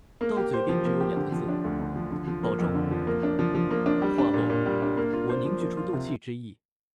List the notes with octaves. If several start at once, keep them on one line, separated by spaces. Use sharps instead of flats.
A#3
G4
C5
F3
A#3
G4
D3
F3
D4
D2
D3
F3
D3
F3
A#3
F2
D3
F3
A#3
D4
F3
F3
A#3
D4
G3
D4
A#2
A#2
G3
D4
A#3
F4
C5
F3
A#3
F4
C3